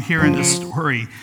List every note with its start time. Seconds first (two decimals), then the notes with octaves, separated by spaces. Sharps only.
0.18 G2 F3
0.38 C#3